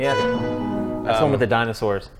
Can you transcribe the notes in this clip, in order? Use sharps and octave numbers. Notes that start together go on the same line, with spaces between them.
B4
A#2
G#2 B2
G#3
F#3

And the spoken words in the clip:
Yeah. Okay. That's one with the dinosaurs.